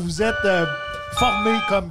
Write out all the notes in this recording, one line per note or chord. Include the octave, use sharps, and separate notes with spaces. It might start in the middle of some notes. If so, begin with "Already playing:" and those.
D5 F#6
G#5 D#6 D7
G5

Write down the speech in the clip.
vous êtes euh, formé comme,